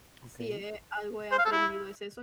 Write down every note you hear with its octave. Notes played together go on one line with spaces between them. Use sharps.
C5
F5
A4
E4